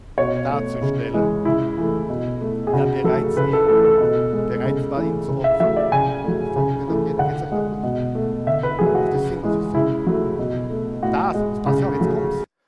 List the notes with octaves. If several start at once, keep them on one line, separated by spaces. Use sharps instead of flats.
B2 C#5
A3
C#3
E3 G#3
C#3 E4
E3 A3
B2
A3
G#4
C#3 F#4
F#3 A3 A4
C#3 B4
A4
E3 A3 A4
A4
B2
G#3
C#3
E3 A3
C#3
E5
F#3 A3 E5
D5
C#3 G#5
F#3 A3
C#3
E3 A3
D3 F#5
G#3
B2
A3
D3 E5
B4
F#3 A3 G#4
F#4
C#3
E3 G#3
C#3 E4
F#3 A3
B2
A3
A2 F#4
G#3
C#3
F#3 A3